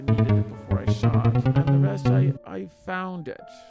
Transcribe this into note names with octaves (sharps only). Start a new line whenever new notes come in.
A2
A2
G#2
G2
G#2
A#2
A2
A#2
B2
C3
C#3
C#3
B2
C3
C#3